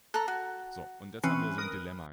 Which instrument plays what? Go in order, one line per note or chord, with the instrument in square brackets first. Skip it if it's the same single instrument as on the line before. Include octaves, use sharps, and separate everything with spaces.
[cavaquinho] A4 A#5 [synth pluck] F#6
[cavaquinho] F#4
[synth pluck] E3 C4 C#4 [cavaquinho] B4
[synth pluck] A#4 D#6